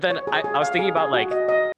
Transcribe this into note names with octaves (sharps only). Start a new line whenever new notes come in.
C#5
G#4
G#4
F5
G#4
G#4
F#4
D#5
D#5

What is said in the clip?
then I, I was thinking about like